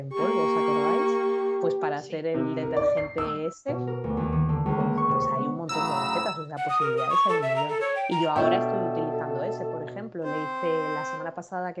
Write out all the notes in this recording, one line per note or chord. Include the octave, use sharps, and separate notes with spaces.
A#3 G4 C#6
C3
A#4
D5
C7
E6
B2
A#4
D2
D#2
D#3
D3
C#2
A#3
C#6
C3
C#6
B3
A2 C#3 F#3 A#5 E6
F#5
D#6
A#4
D#6
C#6
A4
E5
A#5
A4
C#5
G5
A#5
B2 D4 F4 A4 C#5 E5 G5
C4 C5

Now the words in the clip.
en polvo, ¿os acordáis? Pues para hacer el detergente mm. ese, pues, pues, hay un montón de recetas, o sea, posibilidades hay un millón. Y yo ahora estoy utilizando ese, por ejemplo, le hice la semana pasada que